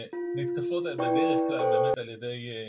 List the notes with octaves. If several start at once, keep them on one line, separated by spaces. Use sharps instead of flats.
F4
E4 B4 D5 G5 C#6
A4 C5 G5 C#6